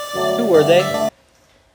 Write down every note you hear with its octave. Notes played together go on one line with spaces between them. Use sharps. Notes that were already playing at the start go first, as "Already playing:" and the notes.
Already playing: D5
G1 F#2 F#3 A3
G1 G2 D3 A3 D5
D5
E5
D3 A3 D5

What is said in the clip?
who were they?